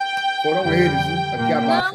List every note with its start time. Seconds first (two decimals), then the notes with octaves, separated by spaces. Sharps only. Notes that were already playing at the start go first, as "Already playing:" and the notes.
Already playing: G5
0.62 F2 D3 G3 G5
1.37 A#2 A#3 G5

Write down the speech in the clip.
Foram eles, viu? Aqui abaixo.